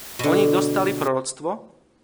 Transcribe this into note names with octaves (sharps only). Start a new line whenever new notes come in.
B2 D3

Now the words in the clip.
oni dostali proroctvo,